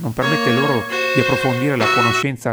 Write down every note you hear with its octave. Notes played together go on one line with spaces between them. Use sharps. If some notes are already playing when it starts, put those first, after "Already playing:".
A#3 C#5
F#4 C5
F#4 E5